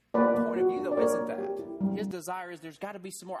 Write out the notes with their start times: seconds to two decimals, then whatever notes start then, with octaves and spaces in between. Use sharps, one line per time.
0.14 A#3 B4 D5
0.35 A#3
0.56 F#4
0.77 D4
0.91 D5
0.97 A#3 A#4 C#5
1.18 A#3
1.38 G4
1.59 E4
1.81 G3